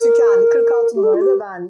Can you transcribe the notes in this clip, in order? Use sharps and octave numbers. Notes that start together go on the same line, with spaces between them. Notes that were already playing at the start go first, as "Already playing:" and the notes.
Already playing: A#4
G4
A4
F4
G4